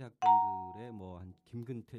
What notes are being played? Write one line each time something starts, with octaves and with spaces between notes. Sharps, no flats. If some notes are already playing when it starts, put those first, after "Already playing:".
F#5 A#5